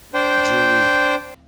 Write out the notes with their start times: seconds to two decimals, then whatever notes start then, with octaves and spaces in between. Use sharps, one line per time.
0.14 D4 C5 G5